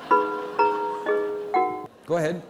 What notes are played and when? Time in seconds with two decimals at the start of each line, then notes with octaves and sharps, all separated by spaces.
0.11 D#4 G#4 B4 B5
0.59 D#4 G#4 B4 A#5
1.06 D#4 G#4 B4 D#5
1.54 D#4 F#4 A#4 F#5